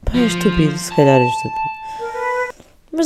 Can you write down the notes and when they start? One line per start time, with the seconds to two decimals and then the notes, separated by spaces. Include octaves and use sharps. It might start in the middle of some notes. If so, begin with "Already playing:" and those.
0.14 F3
0.92 A5
1.99 A#4
2.13 B4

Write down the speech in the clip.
Pá, é estúpido, se calhar é estúpido. Mas